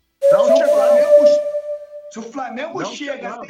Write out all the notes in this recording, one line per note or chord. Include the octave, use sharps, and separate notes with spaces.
C#5
D5
E5
D5